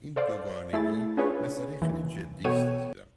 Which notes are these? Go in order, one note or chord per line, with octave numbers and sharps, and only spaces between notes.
A4 C5 D5 F5
A3 E4 G#4 A6
C#4 D4 F4 G#4 B4 C#5
D#2 E3
B2 B3 A4 C#5 G5 D#7